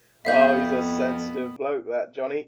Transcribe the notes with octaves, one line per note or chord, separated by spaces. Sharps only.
F2 B3 E5 F5 G6